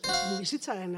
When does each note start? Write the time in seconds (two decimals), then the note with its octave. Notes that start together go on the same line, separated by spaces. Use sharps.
0.04 C5
0.09 F#4
0.13 F5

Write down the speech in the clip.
e, bizitzaren